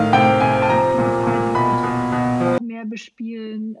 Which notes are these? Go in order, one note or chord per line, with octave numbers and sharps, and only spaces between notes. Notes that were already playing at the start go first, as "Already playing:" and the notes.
Already playing: A2 D#3 F5
C3 G5
C3 G#5
A5
F3 A#5
A#2
A#2
B2 B5
B2
B2
F3